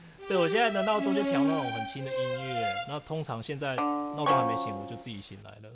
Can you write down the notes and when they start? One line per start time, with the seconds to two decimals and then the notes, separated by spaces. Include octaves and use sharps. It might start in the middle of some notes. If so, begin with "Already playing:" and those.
0.17 G4
0.55 E5
0.92 C#4
1.40 G5
1.97 C5
2.31 F5
3.78 D3
4.26 F3 F#3 C#4 C#6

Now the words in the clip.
对我现在的闹钟就调那种很轻的音乐。那通常现在闹钟还没醒，我就自己醒来了。